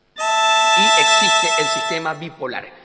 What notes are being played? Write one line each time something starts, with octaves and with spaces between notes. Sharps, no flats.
E5 A5